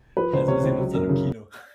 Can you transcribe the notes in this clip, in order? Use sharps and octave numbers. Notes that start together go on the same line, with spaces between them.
F3 B4
C#2 C5
C3 C#5
C#2 C5
F#3
F#2 A#4
C#3